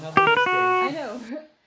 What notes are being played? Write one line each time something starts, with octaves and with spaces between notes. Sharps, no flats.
G4
A#4
B4
F#4